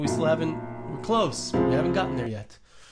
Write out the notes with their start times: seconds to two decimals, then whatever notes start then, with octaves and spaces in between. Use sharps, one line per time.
0.04 B1 A#2 F#3 A3
1.53 C#2 C3 F3 G#3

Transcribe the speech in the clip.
We still haven't. We're close, but we haven't gotten there yet.